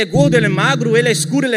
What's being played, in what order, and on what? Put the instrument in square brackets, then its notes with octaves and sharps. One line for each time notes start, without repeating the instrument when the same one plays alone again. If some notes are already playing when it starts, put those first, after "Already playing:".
[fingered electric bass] D3 E3